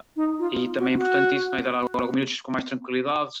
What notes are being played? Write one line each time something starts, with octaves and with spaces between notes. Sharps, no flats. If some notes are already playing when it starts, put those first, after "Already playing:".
D#4
F4
F#4
F#4